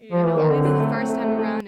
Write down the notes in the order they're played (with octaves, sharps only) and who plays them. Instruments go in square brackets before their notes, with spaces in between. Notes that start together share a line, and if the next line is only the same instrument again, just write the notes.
[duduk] F3
E3
D#3
[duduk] D3 [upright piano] C4
[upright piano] F#3
A3
C4
A3
A3
A3